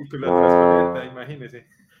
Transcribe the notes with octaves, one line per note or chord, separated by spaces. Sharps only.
F2